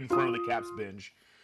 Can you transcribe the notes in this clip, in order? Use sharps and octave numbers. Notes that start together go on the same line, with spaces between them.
F4 D#6